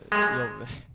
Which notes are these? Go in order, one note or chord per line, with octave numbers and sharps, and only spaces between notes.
G#3